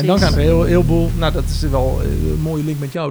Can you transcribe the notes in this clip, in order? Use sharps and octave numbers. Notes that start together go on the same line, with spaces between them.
D#1 A#1